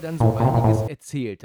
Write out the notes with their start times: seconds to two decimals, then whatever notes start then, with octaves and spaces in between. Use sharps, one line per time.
0.20 A#2
0.25 A2
0.40 A#2
0.45 C3
0.54 A#2
0.64 A2